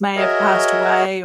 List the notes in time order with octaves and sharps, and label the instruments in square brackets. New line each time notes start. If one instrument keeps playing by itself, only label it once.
[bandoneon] F#4 G#4 A#4 C#5 D#5 E5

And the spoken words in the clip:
may have passed away